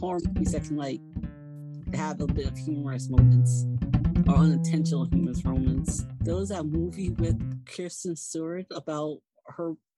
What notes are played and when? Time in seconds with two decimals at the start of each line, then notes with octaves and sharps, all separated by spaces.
0.25 G3
0.36 F#3
0.46 F3
0.57 D#3
1.16 D#3
1.23 D3
1.87 F#3
2.20 E3
2.29 D3
2.36 C#3
2.45 C3
3.18 B2
3.82 C#3
3.94 D3
4.04 E3
4.15 F3
4.26 F3
4.36 E3
5.12 F3
5.34 F3
5.45 E3
5.56 D#3
5.67 D#3
5.77 D#3
5.88 D3
5.99 C3
6.21 A2
6.32 F2
6.74 E2
7.07 A2
7.18 A2
7.29 A2
7.40 C3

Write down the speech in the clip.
horror movies that can like have a bit of humorous moments or unintentional humorous moments. There was that movie with Kristen Stewart about her